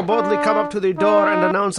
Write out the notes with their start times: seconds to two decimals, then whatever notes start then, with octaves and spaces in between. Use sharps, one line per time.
0.10 D4
0.98 D#4